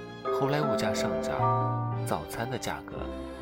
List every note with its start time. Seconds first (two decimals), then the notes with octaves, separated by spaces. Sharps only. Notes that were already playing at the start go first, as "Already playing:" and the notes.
0.25 C3 G4 D#6
0.63 A3 E5 E6
1.39 A#2 F#5 A#5 D6